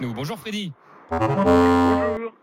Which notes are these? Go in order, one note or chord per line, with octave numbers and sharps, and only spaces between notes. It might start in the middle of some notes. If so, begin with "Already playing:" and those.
E2
A2
C#3
G3
F2